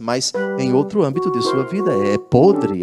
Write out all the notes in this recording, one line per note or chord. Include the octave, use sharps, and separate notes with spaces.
G3 B4
F#4
E4 A#4 C5
F#4
C#4
D4 G4 A4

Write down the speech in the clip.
mas em outro âmbito de sua vida é podre,